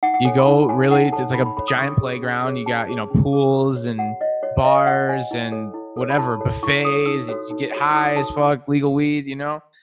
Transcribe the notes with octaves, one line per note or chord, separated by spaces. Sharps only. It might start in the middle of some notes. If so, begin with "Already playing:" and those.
D#4 F#5
F#5
A4 C#5 G#5
B5
D#4 A5
A4 C#5 G#5
D#4 F#5
A4 C#5 A5
D#4 B5
B5
A4 C#5 B5
D#6
C#4 C#6
G#4 C#5
C#4
G#4 C#5
C#4 A5
G#4 C#5
C#4
G#4 C#5
F#4
C#5
F#4 F#5
C#5 D#5
F#4 C#5
C#5 D#5
F#4 F#5
C#5 G#5
E4
A4 C#5
E4
A4 C#5
B5
E4 A5
A4 C#5
E4 C#6
A4 C#5 D#6
D#4 E6
F#4 A4 C#5
D#4
F#4 A4 C#5
E6
D#4 D#6
F#4 A4 C#5 A5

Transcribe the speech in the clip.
you go really. It's, it's like a giant playground. You got you know pools and bars and whatever buffets. You, get high as fuck, legal weed, you know,